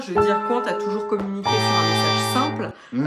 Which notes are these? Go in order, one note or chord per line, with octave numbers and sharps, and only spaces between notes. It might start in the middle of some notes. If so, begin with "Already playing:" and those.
G#3 A5 E6
A2 G4 G#5 A#5 D6